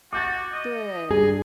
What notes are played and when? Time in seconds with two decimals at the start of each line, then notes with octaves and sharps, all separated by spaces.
0.13 F#4 D6 G6 A6
0.52 D#5
1.11 G2 G#4